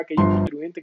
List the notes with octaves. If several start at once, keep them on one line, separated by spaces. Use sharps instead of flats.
G1 G2 F3 C6